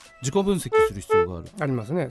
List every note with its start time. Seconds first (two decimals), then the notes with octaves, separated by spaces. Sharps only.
0.73 A4
1.10 A4